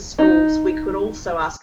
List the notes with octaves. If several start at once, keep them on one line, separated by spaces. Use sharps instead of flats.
D#4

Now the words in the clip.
schools, we could also ask